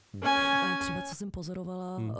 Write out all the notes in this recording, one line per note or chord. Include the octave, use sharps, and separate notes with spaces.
C#4 G#5